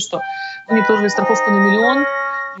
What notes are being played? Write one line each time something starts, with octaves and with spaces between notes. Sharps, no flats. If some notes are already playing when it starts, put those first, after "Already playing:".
G5
B4 D#5 G5 A#6
D#4 C5 G5 G#5
C#4 C#5 F6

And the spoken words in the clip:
что, вы не положили страховку на миллион, у